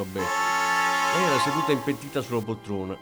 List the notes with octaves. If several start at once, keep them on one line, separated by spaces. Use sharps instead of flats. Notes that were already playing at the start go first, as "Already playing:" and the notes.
C#4 F4 A4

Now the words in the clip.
a becco. Lei era seduta impettita sulla poltrona,